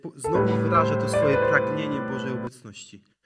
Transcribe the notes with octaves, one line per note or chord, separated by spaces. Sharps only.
A4
A2 G3 B4
C5
D5
C5
B4
C5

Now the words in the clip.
znowu wyraża to swoje pragnienie Bożej obecności,